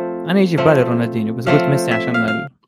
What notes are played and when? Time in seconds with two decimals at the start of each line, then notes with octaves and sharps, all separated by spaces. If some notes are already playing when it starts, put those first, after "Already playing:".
Already playing: F3 A3 C4
0.58 F3 A3 C4
1.46 F3 A3 C4 F5
1.91 E5
2.14 F5
2.28 F5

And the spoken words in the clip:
أنا يجي في بالي رونالدينيو بس قلت ميسي عشان